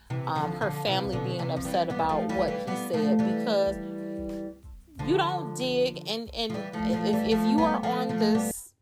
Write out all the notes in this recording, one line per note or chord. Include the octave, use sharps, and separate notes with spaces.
C3 E3
D3 F3
D3 F3
C3 E3
B2 D3
C3 E3
F3
E3 G3
G3 B3
F3 A3
E3 G3
E3 G3
G3 B3
F3 A3
E3 G3
D3 F3
F3
E3 G3
F3 A3
F3 A3
E3 G3
F3 A3
G3 B3
F3 A3
F3 A3
G3 B3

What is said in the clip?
um, her family being upset about what he said because you don't dig and and if if you are on this